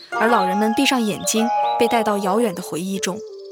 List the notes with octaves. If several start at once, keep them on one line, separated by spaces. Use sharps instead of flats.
A#3 G4 F5
C#5 G#5 A5 D#6
D#5 E5 F#5 G#5
A#3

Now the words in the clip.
而老人们闭上眼睛，被带到遥远的回忆中。